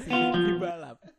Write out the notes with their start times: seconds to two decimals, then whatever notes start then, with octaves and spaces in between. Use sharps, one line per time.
0.10 B3 F4
0.34 F3